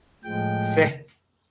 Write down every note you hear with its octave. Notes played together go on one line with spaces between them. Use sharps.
A2 F3 G#3 G5